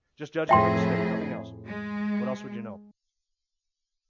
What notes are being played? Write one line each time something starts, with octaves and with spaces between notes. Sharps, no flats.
F2 A2 G#4 E5 G5 C6
G#3